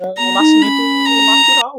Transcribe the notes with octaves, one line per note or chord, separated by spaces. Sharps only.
B3 A#5
D#4
C#4 B5
A#5